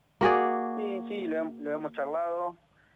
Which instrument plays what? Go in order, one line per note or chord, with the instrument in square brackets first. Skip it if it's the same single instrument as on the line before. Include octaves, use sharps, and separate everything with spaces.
[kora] A#3 F#4 G#4 D5